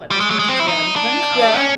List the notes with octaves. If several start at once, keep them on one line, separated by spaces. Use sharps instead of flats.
G3
G#3
F#3
G#3
C4
E4
D#4
D4
C#4